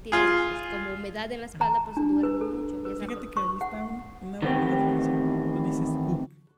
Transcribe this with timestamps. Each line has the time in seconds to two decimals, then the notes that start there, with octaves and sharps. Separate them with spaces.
0.12 F4 G#4
1.61 A#5
1.97 D4
2.23 B4
2.41 A4
2.85 B4
3.09 D#6
3.37 C#6
3.61 F#5
4.42 D#3 E3 A3 B3 C4 G4